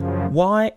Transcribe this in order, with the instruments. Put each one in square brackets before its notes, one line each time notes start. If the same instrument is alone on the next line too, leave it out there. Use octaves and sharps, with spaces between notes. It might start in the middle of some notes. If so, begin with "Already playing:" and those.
Already playing: [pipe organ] F#2 C#3 F3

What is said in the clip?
why